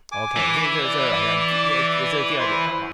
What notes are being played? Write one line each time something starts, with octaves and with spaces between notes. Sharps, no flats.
G#5 D6
E3
D5
E4 C5 C6